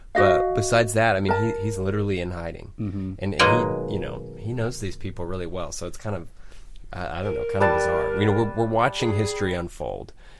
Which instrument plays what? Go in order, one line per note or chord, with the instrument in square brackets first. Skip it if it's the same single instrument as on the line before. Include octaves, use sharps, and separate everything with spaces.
[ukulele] F#4 D#5 F5
A#4 A5
[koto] B2 D#3 F#3 G#3 A#3 D#5
[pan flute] A#4
[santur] G3 B4 A5
[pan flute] G#4